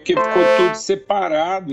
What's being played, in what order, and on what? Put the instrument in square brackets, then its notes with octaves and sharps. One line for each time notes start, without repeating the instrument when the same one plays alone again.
[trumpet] A3 [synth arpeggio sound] C5